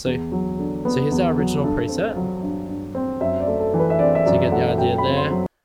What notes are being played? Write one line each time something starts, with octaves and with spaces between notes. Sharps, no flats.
E2
F#3
D3
B3
E2
F#3
G2 A4
C4
F#3
G2
G2
C4
F#2 E5
D5
A3
A4
E3
B4
E5
C4 D5
E5
F#2 D5
A3 F#5
F#2 G5
B5
C4
C6
F#3